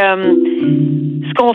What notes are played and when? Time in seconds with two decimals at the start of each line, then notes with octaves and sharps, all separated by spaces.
0.23 C4 E4 F4 B4
0.59 D3 D#3 C4 D4